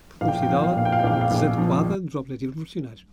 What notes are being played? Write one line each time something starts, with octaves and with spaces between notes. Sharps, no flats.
A#1 F5
G5
F5
G5
F3 F5
G5
F5
G5
A#2 F5
G5
F5
G5
A#1 F5
G5
F5
A#1
F3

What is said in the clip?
considerá-la desadequada dos objetivos revolucionários.